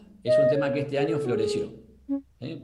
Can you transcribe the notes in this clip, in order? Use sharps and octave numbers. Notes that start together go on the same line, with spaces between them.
D#5
C#5
G#4
A4
F#4
G#4
C#4